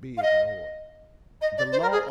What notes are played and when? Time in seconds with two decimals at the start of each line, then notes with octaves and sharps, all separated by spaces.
0.17 F5
0.22 D#5
1.41 D#5
1.57 D5
1.71 C5
1.81 A#4
1.91 G#4